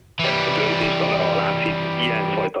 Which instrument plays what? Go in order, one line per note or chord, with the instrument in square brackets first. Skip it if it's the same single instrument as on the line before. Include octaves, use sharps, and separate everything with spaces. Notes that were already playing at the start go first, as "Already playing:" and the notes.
[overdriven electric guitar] E3 G3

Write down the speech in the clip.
ezt a döntést a, a Láncid ilyenfajta